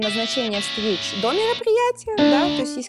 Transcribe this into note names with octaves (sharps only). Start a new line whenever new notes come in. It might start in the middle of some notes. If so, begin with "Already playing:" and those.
G4 E5
C#4 E5
D2 D4